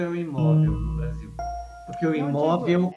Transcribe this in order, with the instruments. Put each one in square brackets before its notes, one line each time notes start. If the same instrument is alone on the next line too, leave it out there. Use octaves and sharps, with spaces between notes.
[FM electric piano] D#3
A#1
F5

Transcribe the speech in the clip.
é o imóvel no Brasil. Porque o imóvel,